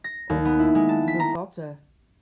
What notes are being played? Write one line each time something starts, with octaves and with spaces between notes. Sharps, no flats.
A#6
D#2
B3
E4
G#3
A5
B6
A#5